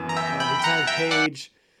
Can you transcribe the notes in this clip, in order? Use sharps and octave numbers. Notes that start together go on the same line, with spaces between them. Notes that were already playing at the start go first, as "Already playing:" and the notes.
Already playing: F#2 E3 B3
A#5
E5 G5
G5 B5
G5
F#5 A#5
E5 G5
D5 F#5